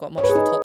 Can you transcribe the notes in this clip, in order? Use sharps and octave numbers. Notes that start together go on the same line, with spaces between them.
C#5
B4
G#4
D#4